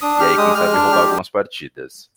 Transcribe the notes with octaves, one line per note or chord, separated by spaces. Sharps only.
D4 D#6
G4 F6
G#3 D#6
G#3 F6
D4
G4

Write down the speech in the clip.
e aí, quem sabe, roubar algumas partidas.